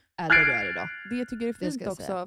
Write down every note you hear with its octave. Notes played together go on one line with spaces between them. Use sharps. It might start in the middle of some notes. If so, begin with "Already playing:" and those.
F6 F#6 G#6 A6 C7 D7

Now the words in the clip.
är där du är idag. Det jag tycker är Det fint jag också, säga.